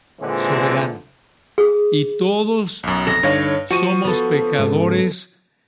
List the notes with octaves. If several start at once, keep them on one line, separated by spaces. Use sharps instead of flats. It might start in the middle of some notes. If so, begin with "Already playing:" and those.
A#2 D3 E3 G#3 C4
G#4
B1 F#2
F2 C3 A4 A#6
G2 D3 D#4 C#5 F5
F3 F#4 C#6 D#7
B3 A4
G#2 C#3